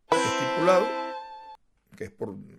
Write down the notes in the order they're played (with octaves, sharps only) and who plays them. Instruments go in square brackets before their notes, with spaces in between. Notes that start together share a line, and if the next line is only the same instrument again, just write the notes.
[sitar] C4 E4 [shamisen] B4 [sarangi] C5 [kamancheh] A5